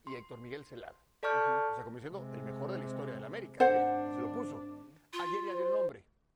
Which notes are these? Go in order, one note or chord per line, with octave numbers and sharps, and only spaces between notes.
C6
A4 D5 A5 C#6 F6 G6
C3 G#3
G#1 D4 C5 F#5
F4
C5